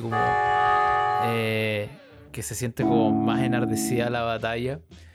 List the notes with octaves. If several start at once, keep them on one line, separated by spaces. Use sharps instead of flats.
F#4 G#4 D5
D3 A3 C#4 E4 F#5